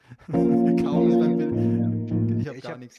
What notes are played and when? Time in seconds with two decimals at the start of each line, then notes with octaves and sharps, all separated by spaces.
0.33 F3 A#3 C#4 F4 A#4
0.92 F3 A#3 C#4 F4 A#4
1.52 A2 F3 A#3 D#4
2.11 A2 F3 A#3 D#4